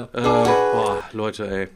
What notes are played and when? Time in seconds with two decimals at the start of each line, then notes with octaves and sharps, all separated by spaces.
0.24 D4 G#4
0.45 F#4 G#4 B4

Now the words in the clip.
Ja. Äh, boah, Leute, ey.